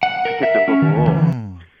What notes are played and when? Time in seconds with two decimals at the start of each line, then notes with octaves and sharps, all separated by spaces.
0.03 F#5
0.25 A#4
0.43 E5
0.68 C#4
0.82 D#3
0.96 D2
1.08 E3